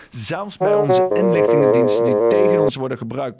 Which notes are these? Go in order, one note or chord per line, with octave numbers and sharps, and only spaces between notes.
F#3
G#3
F#3
G#2
A#2
G#2
A#2
G#2
A#2
G#2
A#2
G#2
A#2
G#2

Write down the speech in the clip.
Zelfs bij onze inlichtingendiensten die tegen ons worden gebruikt.